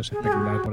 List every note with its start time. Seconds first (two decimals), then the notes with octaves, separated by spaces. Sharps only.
0.12 G#4
0.23 G#4
0.32 F#4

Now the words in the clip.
es especular por